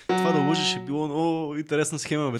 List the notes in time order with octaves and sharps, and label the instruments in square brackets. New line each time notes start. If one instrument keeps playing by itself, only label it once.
[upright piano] F#3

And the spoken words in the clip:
това да лъжеш е било о, интересна схема, бе.